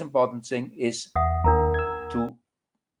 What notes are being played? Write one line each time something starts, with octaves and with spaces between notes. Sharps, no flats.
E2 E5 F#5 D#6
D#2 D4 A#4 A#5
E6 G#6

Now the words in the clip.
important thing is to